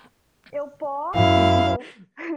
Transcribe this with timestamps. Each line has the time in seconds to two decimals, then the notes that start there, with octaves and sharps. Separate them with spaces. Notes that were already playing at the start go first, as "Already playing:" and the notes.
1.15 F#2 E4 F5